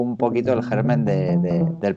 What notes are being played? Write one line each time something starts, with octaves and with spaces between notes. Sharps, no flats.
C3
B2
A2
B2
C3
D3
D3
F3
F3
E3